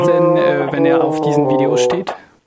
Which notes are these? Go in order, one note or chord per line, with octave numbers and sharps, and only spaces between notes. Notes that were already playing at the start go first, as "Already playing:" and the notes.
Already playing: F3
E3
D#3
D3
C3
B2